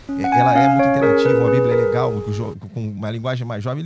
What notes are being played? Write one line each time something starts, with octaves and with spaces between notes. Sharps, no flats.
C#4
F#5
G#5
C#4 F5
C#5
G#4 A#4
B4
G#4 B4
A#4